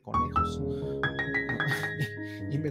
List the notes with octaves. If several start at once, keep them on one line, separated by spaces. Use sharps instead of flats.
E1 C#6
E1 E6
C#3
C#2
C#2 G#6
A#6
C#3
B6
D#3 A#6
G#6
G#2 A#6
A#6
G#2
D#4
G2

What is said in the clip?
conejos. ¿No? y, me